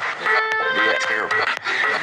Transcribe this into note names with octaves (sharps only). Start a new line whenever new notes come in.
A4
C5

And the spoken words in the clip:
Be terrible.